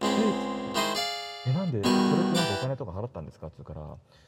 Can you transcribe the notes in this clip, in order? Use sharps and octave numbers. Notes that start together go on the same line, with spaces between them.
C#2 G#3 C4 B5
D#3 G#3 E4 C5 D#5 D#6
G#4 D5 F5
E2 B2 D#3 G3 G#5 C#6
E3 G4 A4 F#5 A#5 D6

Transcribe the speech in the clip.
「え？っ?」つって「えなんでそれってなんかお金とか払ったんですか?」って言うから